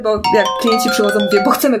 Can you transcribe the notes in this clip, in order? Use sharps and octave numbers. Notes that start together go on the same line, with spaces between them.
F#5 A#5
C5
C6
C5
D#6
F#5
C5 F6
C5
F#6
C5
F6
F#5